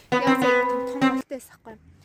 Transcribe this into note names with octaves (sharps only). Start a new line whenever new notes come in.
B3
C4
B3
C4